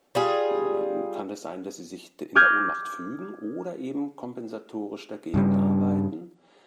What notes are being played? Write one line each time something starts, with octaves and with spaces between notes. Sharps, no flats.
G3 F4 G#4
D6 D#6 F6 G6 G#6 A#6
G2 C#3 G3